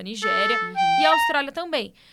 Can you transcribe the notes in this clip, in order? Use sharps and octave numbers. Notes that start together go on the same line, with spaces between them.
A4
G5
A#5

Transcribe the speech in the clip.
a Nigéria uhum. e a Austrália também.